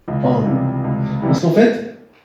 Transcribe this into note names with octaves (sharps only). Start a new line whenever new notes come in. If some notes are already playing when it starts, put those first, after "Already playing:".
C#2
C3 E3 G3
C#2
C3 E3 G3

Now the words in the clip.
en lui. Parce qu'en fait,